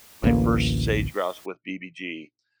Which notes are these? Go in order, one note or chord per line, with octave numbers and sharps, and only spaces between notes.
A1 D2 A#3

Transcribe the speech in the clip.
my first sage grouse with BBG.